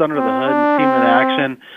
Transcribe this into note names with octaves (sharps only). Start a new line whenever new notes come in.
C4
D4
C4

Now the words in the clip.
under the hood and see them in action